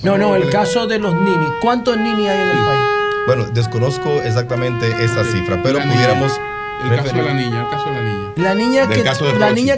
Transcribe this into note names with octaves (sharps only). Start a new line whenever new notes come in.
B4
A#4
G#4
F#4
F4
F4
F#4
G#4
F#4
G#4
A#4
C#5
B4